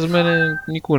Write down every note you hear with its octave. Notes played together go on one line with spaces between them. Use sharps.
D#6
G5
G6